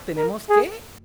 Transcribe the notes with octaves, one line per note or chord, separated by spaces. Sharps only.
A#4
G#4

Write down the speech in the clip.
tenemos que